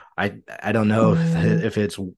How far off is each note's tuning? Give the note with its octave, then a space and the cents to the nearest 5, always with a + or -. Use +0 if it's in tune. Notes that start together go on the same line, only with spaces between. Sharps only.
E3 +5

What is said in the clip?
i i don't know if, if it's